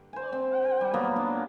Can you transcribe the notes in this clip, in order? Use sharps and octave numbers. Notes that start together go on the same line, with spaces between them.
C5 G#5
C4
G3
A#2 F#3 A#3 B3
D4